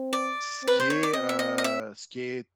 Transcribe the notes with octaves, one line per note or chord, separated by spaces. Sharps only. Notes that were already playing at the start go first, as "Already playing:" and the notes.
Already playing: C4
D5
C4 B4
C5
C#5
D5
C4 D#5
E5
D#5
D#5
E5